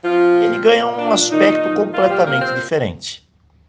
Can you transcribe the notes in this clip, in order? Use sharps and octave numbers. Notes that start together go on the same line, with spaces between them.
F3 C4 F4
A#2
A#2
A#2 D4
A#2 D#3 D#4
F3
A#2 F3 F4
G3 G4
A#3 C4 A#4
C4 C5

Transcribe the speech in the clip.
ele ganha um aspecto completamente diferente.